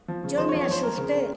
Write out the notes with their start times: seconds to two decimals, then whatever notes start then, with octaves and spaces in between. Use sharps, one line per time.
0.08 F3
0.24 C#3
0.38 F3 C5
0.49 C#5
0.54 F3
0.60 C#5
0.69 F3 C5
0.83 C4 A#4
0.98 C#3
1.12 C4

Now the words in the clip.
yo me asusté